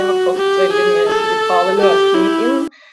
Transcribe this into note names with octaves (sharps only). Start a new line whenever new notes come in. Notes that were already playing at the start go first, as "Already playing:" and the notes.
Already playing: F#4
G4
G#4
A4
G4
E4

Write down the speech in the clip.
har fått veldig mye digitale løsninger inn.